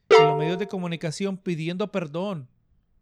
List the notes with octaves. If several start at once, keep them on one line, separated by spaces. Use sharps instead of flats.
G4 A4 F5 A#5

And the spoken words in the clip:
en los medios de comunicación pidiendo perdón